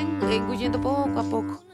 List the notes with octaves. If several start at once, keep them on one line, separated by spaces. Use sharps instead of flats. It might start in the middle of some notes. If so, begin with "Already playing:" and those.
Already playing: G2
G3
G2
G2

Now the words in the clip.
en- engullendo poco a poco.